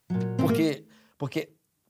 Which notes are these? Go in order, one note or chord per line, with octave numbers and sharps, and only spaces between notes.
A#2 F#3
C3 C4
A#3